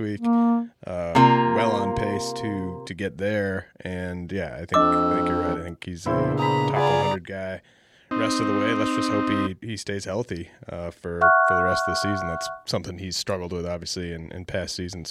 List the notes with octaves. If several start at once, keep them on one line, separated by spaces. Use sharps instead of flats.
A#3
C3 A#3 F4
F2 D4 D#5 D6 E6
A#2 C#3 B3 C4 D4 E4 C5
G#4 A#5 B5
B3 F4 G#4 D5 G#5 A#5
C4 D#4
E5 F#5 C#6 F6 F#6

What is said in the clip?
week. Uh, well on pace to to get there, and yeah, I think I think you're right. I think he's a top 100 guy rest of the way. Let's just hope he, he stays healthy uh, for for the rest of the season. That's something he's struggled with, obviously, in, in past seasons.